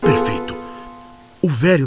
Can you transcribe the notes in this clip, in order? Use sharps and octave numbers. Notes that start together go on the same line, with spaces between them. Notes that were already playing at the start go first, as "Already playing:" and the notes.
B3 F4 G#4 A4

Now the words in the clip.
perfeito. O velho